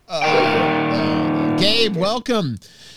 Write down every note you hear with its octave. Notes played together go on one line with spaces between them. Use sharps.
A#2 D#3 A#4 G5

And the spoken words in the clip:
Oh no, no, Gabe, welcome.